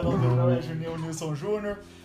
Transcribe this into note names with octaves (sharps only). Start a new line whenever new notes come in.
E2
C3
G3
B2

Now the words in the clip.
O nome dele não é Juninho Nilson Júnior.